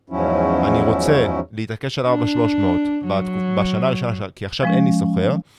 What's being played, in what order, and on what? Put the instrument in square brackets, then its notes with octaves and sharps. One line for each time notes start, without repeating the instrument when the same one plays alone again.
[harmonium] E2 G#2 F3 F#3 C#4 E4
[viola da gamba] D4
F#3
[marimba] F3 G#3 C#4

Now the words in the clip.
אני רוצה להתעקש על 4,300 בתקופ- בשנה הראשונה, כי עכשיו אין לי סוחר,